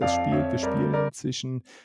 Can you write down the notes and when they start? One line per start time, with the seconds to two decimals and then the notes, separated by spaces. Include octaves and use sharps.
0.01 F2 D5 F5
0.32 F2 C#5 E5
0.63 G3 A#4 D5
0.93 A#4 D5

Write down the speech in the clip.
Es spielt, wir spielen zwischen